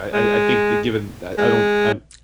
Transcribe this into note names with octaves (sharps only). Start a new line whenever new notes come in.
G#3
G#3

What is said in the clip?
I, I- I think that given, I, I don't, I,